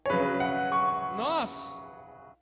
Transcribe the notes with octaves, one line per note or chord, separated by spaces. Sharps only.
C#5
C#3 F#3 B4
F#5
C#6